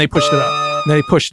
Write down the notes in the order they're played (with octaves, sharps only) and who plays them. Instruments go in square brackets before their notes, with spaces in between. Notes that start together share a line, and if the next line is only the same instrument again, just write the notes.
[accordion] D3 D5 E6 [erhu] D#6